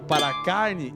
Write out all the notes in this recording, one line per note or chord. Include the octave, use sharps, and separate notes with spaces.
G#5 C6 D6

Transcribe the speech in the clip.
para a carne